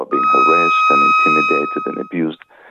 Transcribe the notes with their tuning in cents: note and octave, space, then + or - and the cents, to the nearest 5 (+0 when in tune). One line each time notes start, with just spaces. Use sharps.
D#6 +30